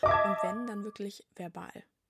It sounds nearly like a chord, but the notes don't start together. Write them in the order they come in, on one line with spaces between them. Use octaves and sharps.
D#5 D6 E5 G#6 A5